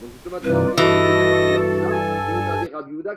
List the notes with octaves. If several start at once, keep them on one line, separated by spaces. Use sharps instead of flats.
G2 C3 E3 D#4 F4 B4 D5
G2 E3 F#4 A4 D#5 A5 A#6
G#5